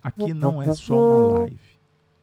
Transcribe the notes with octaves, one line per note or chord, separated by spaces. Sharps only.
G#3
C#3
D#3
A#3